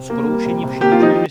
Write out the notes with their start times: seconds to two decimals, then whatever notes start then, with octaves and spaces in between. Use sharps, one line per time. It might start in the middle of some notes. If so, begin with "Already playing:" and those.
Already playing: C3
0.10 A#3
0.27 G3
0.45 C3
0.64 C3
0.81 A#3 G4
0.92 F4
0.99 F3 D#4